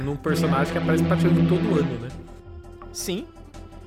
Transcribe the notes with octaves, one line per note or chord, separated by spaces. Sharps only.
F2 E3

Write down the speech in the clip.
num personagem que aparece praticamente todo ano, né? Sim.